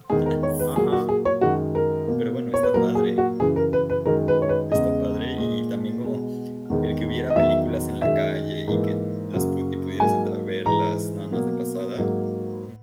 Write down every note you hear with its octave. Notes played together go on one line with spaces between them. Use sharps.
E2 D#3 G#3 G#4
A#4
C#5
B4
A#2 F#3 A#3 G#4
F#4
G#4
C#5
F#2 D#3 G#3 F#4
A#4
B2 A#3
C#5
B4
A#2 F#3 A#3 A#4
G#4
F#4
F#2 C#3 E3 G#4
A#4
B4
B4
F#2 D#3 G#3 A#4
B4
C#5
B4
E2 C#3 G#3 D#5
A#2 G#3
B2 G#3
E2 D#3 G#3
D#5
E2 D#3 F#3 E5
F#2 D#3 G#3 E5
G#2 E3 A#3
F#2 C#3 F#3 A#3
G#2 F#3 A#3 G#5
G#2 E3 G#3 A#5
B2 F#3 A#3
G#2 F#3 A#3